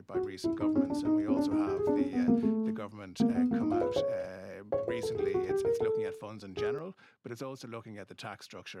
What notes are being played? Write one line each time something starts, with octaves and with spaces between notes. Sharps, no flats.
F#4
E4
D#4
C#4
D4
D#4
C#4
D4
D#4
G4
G#4
D4
C#4
B3
A#3
A3
A#3
B3
A#3
D#4
F4
B4
C#5
C#5
B4
A4
G#4
G4
F#4
G4
A#4
A4
G#4